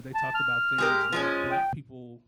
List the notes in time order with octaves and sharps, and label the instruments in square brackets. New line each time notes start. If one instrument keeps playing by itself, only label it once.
[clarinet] A5
F6
[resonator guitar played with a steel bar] G#3 G4 A#4
F3 G#3 C#4
[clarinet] G5